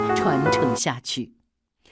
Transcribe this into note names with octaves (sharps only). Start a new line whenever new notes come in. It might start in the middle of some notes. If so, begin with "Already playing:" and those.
Already playing: A2 G#4
F#4
A1
F4
A1 B4